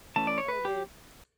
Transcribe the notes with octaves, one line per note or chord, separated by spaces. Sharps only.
E3 A3 C#4 A5
D5
C#5
B4
G4